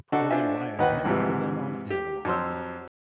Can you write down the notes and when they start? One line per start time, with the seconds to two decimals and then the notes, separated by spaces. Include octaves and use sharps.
0.12 D4 D#4 F#4 A4
0.30 D4 F4 F#4 C5 E5 G#5
0.79 D#2 D#4 F#4 B4 F#5 G5
1.05 G#2 C3 E3 F3 G3
1.90 G4
2.25 F2 F#3 C5 C6 E6